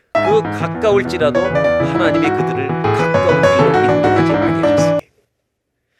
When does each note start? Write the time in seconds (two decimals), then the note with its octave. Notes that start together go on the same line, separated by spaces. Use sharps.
0.15 G#2 E5
0.25 G#5
0.30 E3
0.44 G#2
0.60 E3
0.74 E2
0.90 B2
1.05 E2
1.19 B2
1.35 E2 C#5
1.45 B4
1.50 C#3 E3 D5
1.64 E2 D5
1.80 C#3 E3 E4
1.94 G#2 E4
2.04 D4
2.09 E3
2.14 E4
2.24 G#2 F#4
2.39 E3
2.54 A2
2.69 E3
2.84 A2 G#4
2.99 E3 B4
3.14 F#2 C#5
3.29 C#3 E3 B4
3.43 F#2 C#5
3.59 C#3 E3 A4
3.74 G#2 F#4
3.88 E3 D4
4.04 G#2 F#4
4.16 E3 E4
4.29 G#2 D4
4.42 E4
4.48 E3
4.63 G#2 D4
4.78 E3